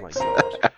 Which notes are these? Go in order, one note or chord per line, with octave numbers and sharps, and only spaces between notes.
A#4 C5 A#5